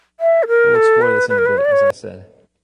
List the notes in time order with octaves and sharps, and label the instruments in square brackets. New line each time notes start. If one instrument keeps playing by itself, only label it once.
[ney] E5
A4
A#4
A4
B4
B4
A#4
B4
C#5
D5
C#5